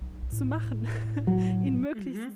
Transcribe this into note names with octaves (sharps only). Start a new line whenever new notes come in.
B1
A2
F#3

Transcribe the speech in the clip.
zu machen, ihn möglichst mhm.